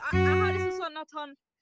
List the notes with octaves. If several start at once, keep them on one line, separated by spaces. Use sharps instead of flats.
F#2 F#4